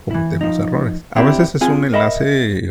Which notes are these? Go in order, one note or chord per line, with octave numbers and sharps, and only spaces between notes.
E3 E4
F3 D#4
C4 D4 E4 G4
C4 F4 G#4 G#5
A#4 D#5 E5 B5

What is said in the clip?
cometemos errores. A veces es un enlace